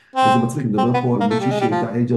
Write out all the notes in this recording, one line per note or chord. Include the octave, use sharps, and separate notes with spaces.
C4
C4
B3
A#3
A3
G3
G#3
G3
F3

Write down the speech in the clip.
וזה מצחיק לדבר פה על מישהי שהיא הייתה